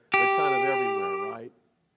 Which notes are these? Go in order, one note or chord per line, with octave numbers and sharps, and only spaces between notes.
G4